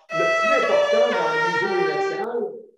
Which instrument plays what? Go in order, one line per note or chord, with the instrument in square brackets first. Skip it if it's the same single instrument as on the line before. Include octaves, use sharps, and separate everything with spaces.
[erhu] E5
D5
A#4
G4